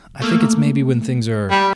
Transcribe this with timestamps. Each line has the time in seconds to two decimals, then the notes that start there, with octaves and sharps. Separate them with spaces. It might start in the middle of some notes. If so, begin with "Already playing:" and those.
0.22 A3 A#3
1.51 G3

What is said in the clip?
I think it's maybe when things are